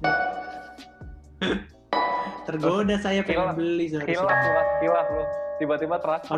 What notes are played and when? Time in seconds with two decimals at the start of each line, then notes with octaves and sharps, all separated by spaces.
0.04 F#5
1.93 B5
4.29 D5 D#5 G#5 C#6 G#6 A#6